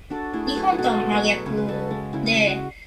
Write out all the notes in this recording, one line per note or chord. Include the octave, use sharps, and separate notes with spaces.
D4 F#4 A4
A3 E4 G#4
A4
F#3 G#4 B4
B4
B2 F#4 A4
A3
G#4 B4
F#3
C#3 G#4 B4
B4
C#3 F#4 A4
G#3
C#3 E4 G#4
G#3
F#4